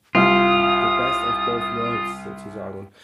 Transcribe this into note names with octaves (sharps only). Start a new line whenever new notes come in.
C2 F4 D#6